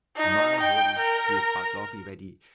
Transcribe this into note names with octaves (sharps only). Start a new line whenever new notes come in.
D#4
G5
A#4